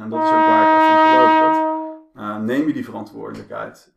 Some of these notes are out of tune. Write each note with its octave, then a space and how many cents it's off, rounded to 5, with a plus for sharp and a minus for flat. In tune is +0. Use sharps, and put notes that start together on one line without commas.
D#4 +25